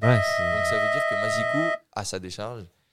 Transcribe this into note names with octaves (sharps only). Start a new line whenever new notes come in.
D#5 E5